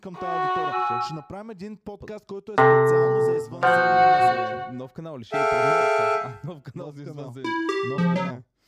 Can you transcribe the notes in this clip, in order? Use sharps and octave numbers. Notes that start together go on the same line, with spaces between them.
F#4
G#5 E6
C3 A4 A#6
F3 F#4 C5 F#5 G6
G#4 A4 E5 F5 G5
E4
G4
F3
F#3